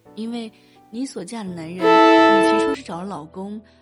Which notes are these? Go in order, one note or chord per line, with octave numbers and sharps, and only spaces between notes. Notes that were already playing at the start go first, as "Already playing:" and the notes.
E4 A4